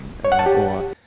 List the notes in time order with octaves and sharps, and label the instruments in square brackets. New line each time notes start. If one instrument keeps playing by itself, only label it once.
[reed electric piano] C#5
F#5
A5
G4